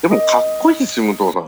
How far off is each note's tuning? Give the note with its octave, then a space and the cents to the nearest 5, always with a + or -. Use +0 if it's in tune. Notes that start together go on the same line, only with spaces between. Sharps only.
D#5 +10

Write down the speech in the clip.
でもかっこいいですよ、武藤さん。